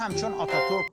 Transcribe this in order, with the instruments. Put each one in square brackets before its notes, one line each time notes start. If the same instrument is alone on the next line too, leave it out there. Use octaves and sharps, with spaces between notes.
[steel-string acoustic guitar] G4 G5
[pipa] F#3 C4 F5 [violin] C6